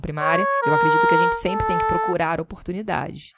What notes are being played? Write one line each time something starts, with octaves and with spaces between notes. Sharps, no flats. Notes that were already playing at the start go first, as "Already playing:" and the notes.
C#5
A#4
A4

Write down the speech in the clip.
primária. Eu acredito que a gente sempre tem que procurar oportunidades.